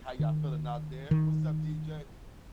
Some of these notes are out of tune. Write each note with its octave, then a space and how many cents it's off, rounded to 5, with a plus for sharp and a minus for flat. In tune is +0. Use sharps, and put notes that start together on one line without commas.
D#3 -30
D#3 +0